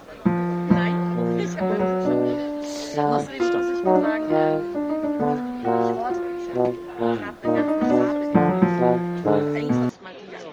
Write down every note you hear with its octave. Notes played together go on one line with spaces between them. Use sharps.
F3
F3
A#2
F#3
G#3
F#3
B2 D4
D3
F4
F#3 D#4
D4
D#4
D#3 F4
D4
D#4
D4
D3 B3
A#2 F#4
F#4
F4
B2
A#2
A#2 D#4
D4
D#4
B3
B2 D4
D3 F3
F#3
F3
B2
G#2 D3
B2